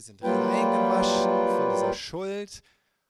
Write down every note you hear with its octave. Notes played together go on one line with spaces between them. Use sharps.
F#3 G3 A#3 F4 B4 G5